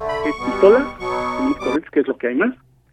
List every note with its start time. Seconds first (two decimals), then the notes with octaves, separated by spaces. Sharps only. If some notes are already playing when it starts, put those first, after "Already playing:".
Already playing: D3 A3
0.08 B5
0.23 C#6
0.38 B2 G3 B3
0.99 B2 F#3 B3 C#6
1.60 B2 G3 B3 D6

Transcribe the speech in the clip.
Es pistolas, comunes corrientes, que es lo que hay más,